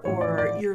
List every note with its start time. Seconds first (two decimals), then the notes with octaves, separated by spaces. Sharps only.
0.05 A1 A2 F3 C#5
0.21 D5
0.38 D5